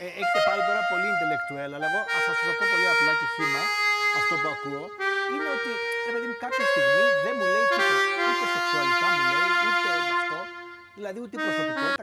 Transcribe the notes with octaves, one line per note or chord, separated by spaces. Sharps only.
F5
D#5
F5
G5
A#4
A#4
A#4
G#4
G4
A#4
C5
C#5
C#5
F4
G4
F4
D#4
C#4